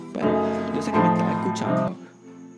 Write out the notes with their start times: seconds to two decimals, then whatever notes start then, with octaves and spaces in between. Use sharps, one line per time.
0.22 F#2 C#3 A3 D#4
0.93 A2 F3 C4 D#4 A5 C6
1.64 C3 F3 C4 D#4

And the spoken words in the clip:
Pero yo sé que me estás escuchando.